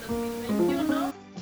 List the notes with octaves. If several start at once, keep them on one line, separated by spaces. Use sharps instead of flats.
A#3
G#3
F3
C#4
D#4
C#4